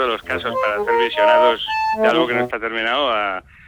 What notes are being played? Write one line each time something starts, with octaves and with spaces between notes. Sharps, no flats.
F2
A#2
C5
G#3
A#4
D#4
A5
A3
E3
B2